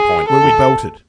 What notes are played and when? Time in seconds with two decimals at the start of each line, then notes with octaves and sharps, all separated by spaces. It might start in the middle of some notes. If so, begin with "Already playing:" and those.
Already playing: G#4
0.29 A4